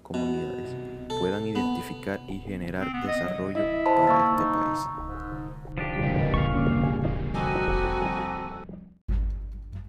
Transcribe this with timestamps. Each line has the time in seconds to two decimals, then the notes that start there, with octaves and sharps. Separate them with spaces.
0.14 B2
1.10 A4
1.55 B3
2.80 C4
2.93 B3
3.08 D#5
3.24 F#3
3.55 E4 D#5
3.86 C5 A5 B5
4.07 A#3 C#6 E6 A6
4.36 D#4
5.08 G#2
5.78 F3 D4 G4
5.94 C#3 G3 B6
6.18 A#4 B4 D#5
6.34 F5 C#6
6.53 A#3 C#4 D6
6.84 G4 G#4 G#5
7.34 C4 D#4 F#4 G4 A4 D#5 G#5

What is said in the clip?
comunidades puedan identificar y generar desarrollo para este país.